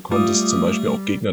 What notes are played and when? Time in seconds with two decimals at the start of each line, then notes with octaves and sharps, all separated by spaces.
0.12 G3 A3 F4 D6 D#6